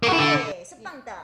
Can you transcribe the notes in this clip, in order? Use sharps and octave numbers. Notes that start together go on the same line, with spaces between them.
A#3
F#4
E4
D3